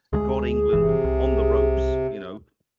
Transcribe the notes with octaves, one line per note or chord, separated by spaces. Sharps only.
D2 F#3 G#3 G#4
G1 C#2 C3 E3
C2